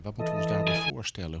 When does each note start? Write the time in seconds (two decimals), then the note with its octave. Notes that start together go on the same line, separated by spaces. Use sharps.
0.20 E3 A4 D#5
0.68 G#5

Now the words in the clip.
Wat moeten we ons daarbij voorstellen?